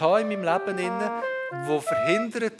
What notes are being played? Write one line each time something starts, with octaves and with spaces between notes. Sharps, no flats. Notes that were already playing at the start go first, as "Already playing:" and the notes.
D5
G4
A#3
C5
F4
E5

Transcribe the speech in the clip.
haben in meinem Leben, wo verhindert,